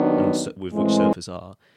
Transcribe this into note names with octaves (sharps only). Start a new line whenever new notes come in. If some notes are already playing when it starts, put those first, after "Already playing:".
Already playing: D#2 D#3 F#3 B3 D4
A2 E3 G#3 C4